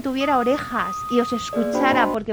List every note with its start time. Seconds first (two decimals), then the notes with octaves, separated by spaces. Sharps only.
0.21 D#6
0.74 D#6
1.09 D#6
1.53 A#3 B3 G#4 D5
1.73 D4 F#4 C5 G5 B5
1.90 D#5 A5 B5 C6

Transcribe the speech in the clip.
tuviera orejas y os escuchara porque